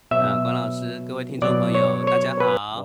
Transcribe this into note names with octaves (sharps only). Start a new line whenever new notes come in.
B2 F#3 E5
B2 F#3 D5
C#5
C#5
B4